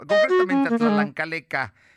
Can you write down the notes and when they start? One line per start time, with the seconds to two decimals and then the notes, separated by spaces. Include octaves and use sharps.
0.10 D#5
0.29 F#4
0.50 C#4
0.69 A#3
0.80 A#3
0.89 G#3